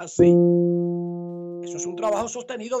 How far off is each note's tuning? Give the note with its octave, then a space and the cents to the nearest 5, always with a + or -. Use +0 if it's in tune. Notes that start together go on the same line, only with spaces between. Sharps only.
F3 -10